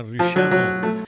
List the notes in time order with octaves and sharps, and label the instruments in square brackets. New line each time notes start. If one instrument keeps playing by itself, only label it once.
[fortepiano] F3
F#3
F#3
A3